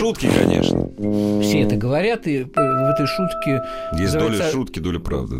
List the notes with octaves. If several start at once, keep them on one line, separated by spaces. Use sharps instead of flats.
F1
G#2
E5 E6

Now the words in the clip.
шутки, конечно все это говорят, и в этой шутке... Есть доля шутки, доля правды.